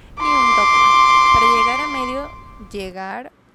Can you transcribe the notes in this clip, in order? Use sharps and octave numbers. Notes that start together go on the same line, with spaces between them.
C6 D6